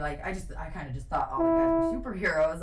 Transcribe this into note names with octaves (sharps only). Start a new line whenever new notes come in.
E4